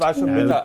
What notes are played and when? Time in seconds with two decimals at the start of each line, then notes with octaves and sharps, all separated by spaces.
0.16 C#4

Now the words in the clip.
war schon bitter, ja.